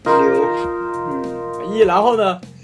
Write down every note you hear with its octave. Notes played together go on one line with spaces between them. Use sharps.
D#4 F4 A#4 C5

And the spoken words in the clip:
牛，嗯，一然后呢，